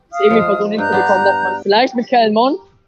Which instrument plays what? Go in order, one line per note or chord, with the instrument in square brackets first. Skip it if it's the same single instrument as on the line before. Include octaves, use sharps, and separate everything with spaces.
[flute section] F5 D#6 F6
[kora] F3 G#3
[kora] G2 [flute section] A#5 F#6 G6
[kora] B3 D4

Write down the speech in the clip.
irgendwie versuchen hinzubekommen, dass man vielleicht mit Kellen Mond,